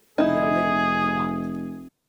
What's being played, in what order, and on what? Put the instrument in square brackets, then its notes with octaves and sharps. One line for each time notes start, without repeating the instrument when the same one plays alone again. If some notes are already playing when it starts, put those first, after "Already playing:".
[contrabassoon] F1 [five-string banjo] D#4 E4 [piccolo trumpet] G#4